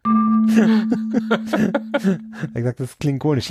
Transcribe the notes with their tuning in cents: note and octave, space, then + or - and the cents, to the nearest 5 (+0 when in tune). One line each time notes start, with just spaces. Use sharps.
A3 +0 D6 +10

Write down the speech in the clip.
Er hat gesagt, das ist klingonisch.